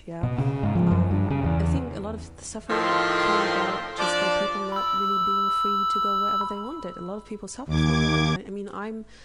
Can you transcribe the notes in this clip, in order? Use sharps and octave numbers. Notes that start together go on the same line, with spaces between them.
B2
C#3
G#2
F3
F#2
G2
C#3
E2
A2 D#3 F3 C4 C6
F3 D4 D5
B5 E6
D#2 D6 G#6